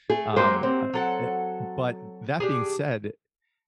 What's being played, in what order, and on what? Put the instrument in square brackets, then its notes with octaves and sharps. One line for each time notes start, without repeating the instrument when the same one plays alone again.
[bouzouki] A3 [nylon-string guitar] G#4
[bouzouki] F#3 A#3 G4 [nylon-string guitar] G#3 C5
[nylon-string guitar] C4
[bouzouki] F#3 A4 F#5
D4 G4 G#4